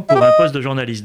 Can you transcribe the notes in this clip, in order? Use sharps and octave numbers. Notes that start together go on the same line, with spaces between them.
E5
G4
D#5